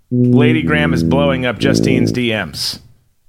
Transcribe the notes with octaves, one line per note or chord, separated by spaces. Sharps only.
B2
E2
A1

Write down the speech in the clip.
Lady Graham is blowing up Justine's DMs.